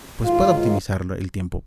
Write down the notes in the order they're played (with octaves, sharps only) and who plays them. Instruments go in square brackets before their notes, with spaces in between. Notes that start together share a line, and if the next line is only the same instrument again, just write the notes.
[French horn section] G#2 D#3 F#3 F4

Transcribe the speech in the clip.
pues pueda optimizar el tiempo.